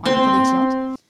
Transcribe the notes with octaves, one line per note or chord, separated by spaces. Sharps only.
C4 C6